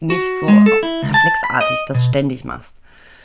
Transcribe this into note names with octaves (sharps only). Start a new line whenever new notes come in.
F#4
G#3
A4
E4
C#2
A5
B5
D#5
B2